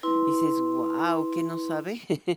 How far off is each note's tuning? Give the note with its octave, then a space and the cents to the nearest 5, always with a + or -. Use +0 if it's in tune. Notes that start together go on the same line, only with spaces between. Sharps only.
E4 -10 B4 +0 C6 +0